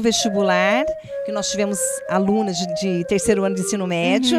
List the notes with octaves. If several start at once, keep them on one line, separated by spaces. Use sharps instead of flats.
F5
C#5
D#5
C#5
C5
C#5
D#5
G5
F5
D#5
C#5
C5
A#4
A#4
G4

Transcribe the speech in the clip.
vestibular, que nós tivemos alunas de, de terceiro ano de ensino médio,